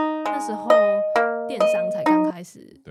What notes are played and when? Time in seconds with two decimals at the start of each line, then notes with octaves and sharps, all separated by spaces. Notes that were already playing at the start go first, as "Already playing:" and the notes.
Already playing: D#4
0.26 G#3
0.70 D#5
1.16 A#3
1.60 D#5
2.06 D#4